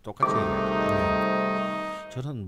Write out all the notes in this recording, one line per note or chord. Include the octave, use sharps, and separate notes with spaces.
G#2 C3 D#3 G3 A3 D#4 D6